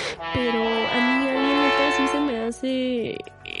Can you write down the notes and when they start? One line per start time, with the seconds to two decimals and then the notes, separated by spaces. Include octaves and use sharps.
0.19 E3
0.62 F3 A#3 C4 D4 E4
1.33 A3 C#4 F4 F#4 A4